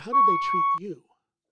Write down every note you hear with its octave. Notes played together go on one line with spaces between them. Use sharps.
C#6